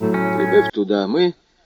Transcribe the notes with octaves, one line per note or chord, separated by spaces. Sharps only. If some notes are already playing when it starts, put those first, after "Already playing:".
Already playing: A2 F#3 A3
C#4
C#4